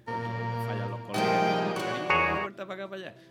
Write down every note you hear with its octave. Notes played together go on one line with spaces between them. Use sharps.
A#2 A#4
C3 F3 G3 G#3 A#3 D#4 G5
E3 D4 F#4 C#5 F#5
E2 F#4 G#4 A#4 C#5